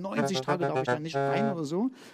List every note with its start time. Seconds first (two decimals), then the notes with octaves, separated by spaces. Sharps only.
0.17 D3
0.21 C#3
0.34 C3
0.48 D3
0.61 C#3
0.75 C3
0.87 B2
1.14 C#3